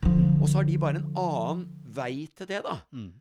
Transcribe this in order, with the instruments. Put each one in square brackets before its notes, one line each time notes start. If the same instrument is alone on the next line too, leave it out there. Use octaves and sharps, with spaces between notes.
[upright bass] D3 F3